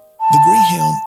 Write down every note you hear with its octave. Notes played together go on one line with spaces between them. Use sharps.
A5